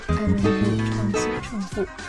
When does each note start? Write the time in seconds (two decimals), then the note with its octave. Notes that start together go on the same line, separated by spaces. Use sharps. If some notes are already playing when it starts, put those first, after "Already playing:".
0.09 E2 G#3
0.27 F#2
0.43 G#2 D#4 F#4 A4
0.61 A2
0.79 B2
1.14 F#3 B3 D#4 A4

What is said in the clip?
爱问人物创新创富，